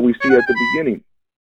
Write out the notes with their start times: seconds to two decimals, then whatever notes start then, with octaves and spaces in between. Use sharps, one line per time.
0.21 C#5
0.30 F#5
0.38 G#5
0.47 G5
0.56 B5